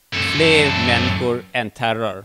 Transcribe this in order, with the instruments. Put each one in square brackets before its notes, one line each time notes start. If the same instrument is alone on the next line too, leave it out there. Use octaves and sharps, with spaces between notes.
[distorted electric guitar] F#2 A4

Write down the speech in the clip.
fler människor än terror